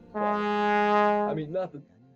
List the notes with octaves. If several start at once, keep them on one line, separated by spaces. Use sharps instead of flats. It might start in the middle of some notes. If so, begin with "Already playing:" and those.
G#3